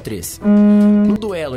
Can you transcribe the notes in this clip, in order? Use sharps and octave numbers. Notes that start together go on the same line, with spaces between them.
G#3